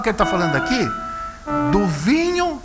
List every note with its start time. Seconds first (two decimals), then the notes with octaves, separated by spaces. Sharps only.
0.20 E4 F#5
0.42 F#5
0.54 F5
0.63 F#5
0.83 E5
1.47 D4 E5
1.68 D#5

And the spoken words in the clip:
o que ele está falando aqui? Do vinho,